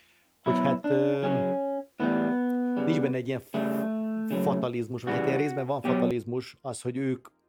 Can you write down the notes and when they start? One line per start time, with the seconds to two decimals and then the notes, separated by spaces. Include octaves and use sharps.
0.46 B2 F#3 E4
0.84 D4
1.23 C#3 F#3 C#4
2.00 A2 E3 G3 B3
2.77 C#3 G3
3.54 C#3 G3 A3
4.31 C#3 F#3
5.07 C#3 E3 G3 F#4
5.84 B2 F#3 G4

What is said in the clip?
hogy hát ö, nincs benne egy ilyen fatalizmus, vagy hát ilyen részben van fatalizmus, az, hogy ők